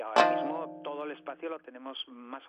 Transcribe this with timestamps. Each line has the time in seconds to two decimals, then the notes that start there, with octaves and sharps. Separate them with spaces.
0.16 D#3 F3 D4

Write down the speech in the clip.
ahora mismo todo el espacio lo tenemos más